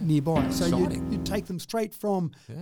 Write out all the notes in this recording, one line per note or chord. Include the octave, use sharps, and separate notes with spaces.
B1 E2 G#2 C4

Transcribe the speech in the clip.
nearby. So you you take them straight from Yeah.